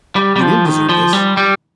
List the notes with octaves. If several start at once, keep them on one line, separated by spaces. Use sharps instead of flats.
G3
G3
F3
D#3
F3
G3
G3